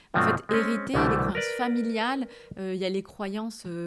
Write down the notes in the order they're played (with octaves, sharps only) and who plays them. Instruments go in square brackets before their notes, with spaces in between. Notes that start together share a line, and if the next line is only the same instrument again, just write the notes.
[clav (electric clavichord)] G2 B2 F3 F#3 A3 C4
G#3 C4 C#4
C2 B2 D3 E3 G3 A3
A#4 B4 D5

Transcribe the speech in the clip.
en fait héritées, les croyances familiales, euh, il y a les croyances,